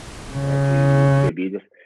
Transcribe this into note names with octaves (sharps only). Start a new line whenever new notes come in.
C#3